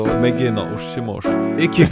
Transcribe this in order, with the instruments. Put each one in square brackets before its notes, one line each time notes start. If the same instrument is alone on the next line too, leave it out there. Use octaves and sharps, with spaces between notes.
[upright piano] E3 B3 E4
A2 F#3 C#4 E4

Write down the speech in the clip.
pagalvo- mėgino užsimušti. Iki